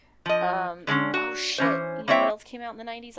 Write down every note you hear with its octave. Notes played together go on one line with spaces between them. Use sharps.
F3 D#5
D3 G#3 C4 C#4
F#4
E3 C#4 C5
A#3 C4 E4 C#5 E5 G5